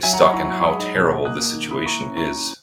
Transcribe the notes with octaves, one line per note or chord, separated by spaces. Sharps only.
F#3 E5 G#5
F#5 A#5
F#3 G#5 B5
E4 A#5 C#6
F#3
G#3 B5 D#6
D#4
B2
D#4
A#3 D#6 F#6
A#3
D#3
E4 B5 D#6
A#3 A#5 C#6
C#4
E4 A#5 C#6
E4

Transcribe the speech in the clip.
stuck in how terrible the situation is